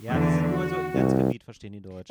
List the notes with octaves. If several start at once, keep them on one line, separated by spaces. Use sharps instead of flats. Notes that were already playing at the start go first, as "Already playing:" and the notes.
E2 D3 E3
F#4
C2